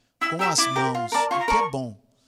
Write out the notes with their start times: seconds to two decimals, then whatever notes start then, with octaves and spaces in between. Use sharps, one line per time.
0.21 E4 E6
0.39 G4 A#4 E6
0.58 E4 D6
0.76 G4 A#4
0.95 F4
1.12 A#4 D5 A5
1.31 F4 C#6
1.39 A#5
1.48 A#4 D5 A5 C#6